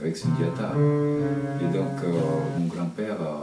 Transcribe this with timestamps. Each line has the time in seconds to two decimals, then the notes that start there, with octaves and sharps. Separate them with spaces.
0.22 C3
0.70 D3
1.17 C#3
2.13 C#3